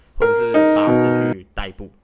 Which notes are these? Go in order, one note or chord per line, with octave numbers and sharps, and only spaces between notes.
A#4
D#4
B2